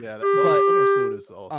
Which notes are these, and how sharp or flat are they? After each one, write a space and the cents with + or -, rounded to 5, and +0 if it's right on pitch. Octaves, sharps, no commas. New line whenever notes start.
G4 +15